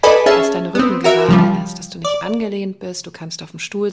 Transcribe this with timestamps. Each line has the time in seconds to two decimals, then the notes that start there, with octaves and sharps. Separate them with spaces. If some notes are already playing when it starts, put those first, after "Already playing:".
0.03 A4 B4 D5 D#5 G#5 B5
0.26 C#4 G#4 E5 A5
0.75 B3 C4
1.04 F#4 A#4 E5
1.29 C#3 F3 G3
2.05 D5